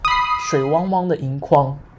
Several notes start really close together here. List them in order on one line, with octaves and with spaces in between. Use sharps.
D#6 B5 C7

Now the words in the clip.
水汪汪的银框，